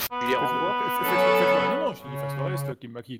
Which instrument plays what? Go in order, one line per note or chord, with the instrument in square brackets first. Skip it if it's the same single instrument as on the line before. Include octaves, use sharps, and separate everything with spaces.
[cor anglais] B3
[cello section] F#3 C#4 A4
C#3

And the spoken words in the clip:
Tu les Faites-le- renvoies? fa- Faites-le, faites le, non, non, je dis fasse le reste, qui me maquille et